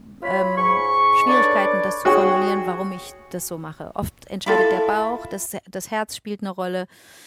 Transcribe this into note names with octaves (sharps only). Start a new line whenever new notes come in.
F4 C#5 B5
G#2 C#6
D4 A4 B4 C#5 D5
F#4 G#4 C#5 G5 C#6
E4 F4 A4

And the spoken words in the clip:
ähm, Schwierigkeiten, das zu formulieren, warum ich das so mache. Oft entscheidet der Bauch, das, das Herz spielt eine Rolle.